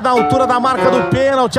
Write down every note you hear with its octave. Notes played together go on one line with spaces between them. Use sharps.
D4 A4 F#5
F3 F#3
F4